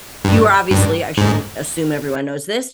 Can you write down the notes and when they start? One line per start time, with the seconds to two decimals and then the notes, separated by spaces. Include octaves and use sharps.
0.24 G2
0.71 G2
1.17 G#2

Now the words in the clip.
you are obviously, I shouldn't assume everyone knows this.